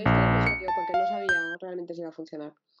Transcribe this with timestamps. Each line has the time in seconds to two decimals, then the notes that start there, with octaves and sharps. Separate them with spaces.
0.06 A#1
0.47 C#7
0.68 A5
0.94 F5
1.29 G6